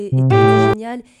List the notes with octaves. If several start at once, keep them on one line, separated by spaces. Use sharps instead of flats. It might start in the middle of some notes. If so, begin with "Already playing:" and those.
C3
A2 G4